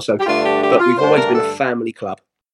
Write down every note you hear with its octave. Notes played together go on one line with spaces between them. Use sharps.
G4
G2 D3 A3 D4 F4
G4
G4
F4
G2 D3 A3 D4 C5
A#4
G4
A4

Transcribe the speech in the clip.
So, but we've always been a family club,